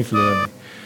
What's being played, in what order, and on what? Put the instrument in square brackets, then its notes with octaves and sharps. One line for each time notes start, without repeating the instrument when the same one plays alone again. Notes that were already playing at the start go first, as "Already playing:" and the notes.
[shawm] D5 [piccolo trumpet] D#6